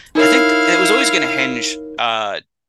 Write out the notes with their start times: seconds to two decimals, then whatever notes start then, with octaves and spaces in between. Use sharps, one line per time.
0.15 D#4 E4 A#4 C#5 F5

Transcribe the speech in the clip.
I think it was always going to hinge uh,